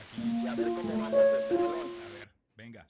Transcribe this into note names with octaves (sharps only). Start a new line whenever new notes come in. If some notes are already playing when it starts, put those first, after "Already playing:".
A#3
F4
A3
C#5
F4